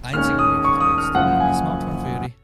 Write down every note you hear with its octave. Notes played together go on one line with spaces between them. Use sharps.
D#2 D#3 G#3 C#4 F6
D#6
C#6
D#6
F6
F#1 F#2 C#3 F3 F#5
G#5